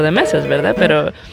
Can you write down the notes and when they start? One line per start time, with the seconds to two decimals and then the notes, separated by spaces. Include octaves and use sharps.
0.16 A4 A#4 D5 D#5
0.45 B4
0.76 D#2 F#3 A3 G4 C5 D#5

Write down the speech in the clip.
de meses, ¿verdad? Pero